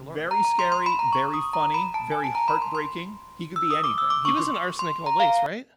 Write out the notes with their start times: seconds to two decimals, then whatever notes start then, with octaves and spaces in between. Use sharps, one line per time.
0.31 A#5
0.45 A#5
0.59 C6
0.72 C6
0.86 B5
0.99 A#5
1.13 C#6
1.34 D#6
1.53 A#5
1.74 B5
1.94 A5
2.12 G#5
2.24 A5
2.35 A#5
2.48 B5
2.62 C6
2.75 C6
3.56 E6
3.70 D#6
3.84 D6
3.98 E6
4.10 D6
4.25 C#6
4.37 C6
4.79 C6
5.06 A#5
5.20 F5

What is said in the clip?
Lorre. Very scary, very funny, very heartbreaking. He could be anything. He, was could- in Arsenic and Old Lace, right?